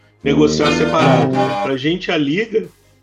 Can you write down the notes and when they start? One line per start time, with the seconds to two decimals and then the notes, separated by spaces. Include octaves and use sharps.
0.24 D#2
0.62 E2 A3 D4 F4
0.99 C3 D#3 A#3
1.33 G2 G3